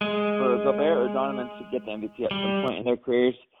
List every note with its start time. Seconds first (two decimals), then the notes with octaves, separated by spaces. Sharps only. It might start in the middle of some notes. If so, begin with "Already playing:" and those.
0.01 G#3
2.31 G3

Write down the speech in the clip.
for Gobert or Donovan to get the MVP at some point in their careers,